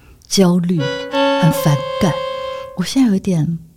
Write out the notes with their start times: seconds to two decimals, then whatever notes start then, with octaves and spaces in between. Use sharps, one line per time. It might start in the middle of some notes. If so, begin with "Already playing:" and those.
0.78 C#4 B4
1.10 C#4 A5
1.53 C5 C#5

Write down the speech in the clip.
焦虑、很反感。我现在有点